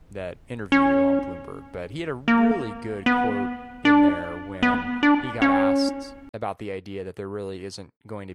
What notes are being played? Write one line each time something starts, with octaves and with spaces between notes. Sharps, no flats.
C#4
A#3
B3
D4
B3
D4
C#4